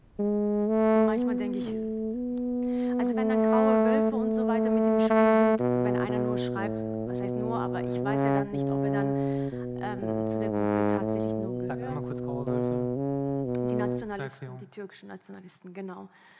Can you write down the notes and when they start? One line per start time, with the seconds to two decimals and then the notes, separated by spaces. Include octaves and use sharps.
0.19 G#3
0.68 A3
1.17 B3
1.65 A3
2.15 B3
3.14 A3
4.12 A3
5.10 A3
5.59 B2
6.08 B2
6.57 A2
7.07 B2
8.05 C#3
8.53 C#3
9.52 B2
10.02 A2
10.51 G#2
11.00 A2
11.49 B2
12.47 B2
12.96 C#3
13.45 B2